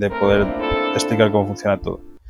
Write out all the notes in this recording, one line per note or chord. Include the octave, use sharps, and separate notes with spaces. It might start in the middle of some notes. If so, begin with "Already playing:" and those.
A3 C4 A#4
A#3 D4
C4 E4
D4 F4
C4 E4 A4
D4 F4
F4 A4
F4 A4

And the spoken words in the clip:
poder explicar cómo funciona todo.